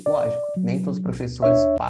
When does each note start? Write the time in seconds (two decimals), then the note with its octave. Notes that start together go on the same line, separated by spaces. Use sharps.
0.06 D5
0.57 F#3
1.42 D4 C#5 E5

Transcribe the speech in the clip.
Lógico, nem todos os professores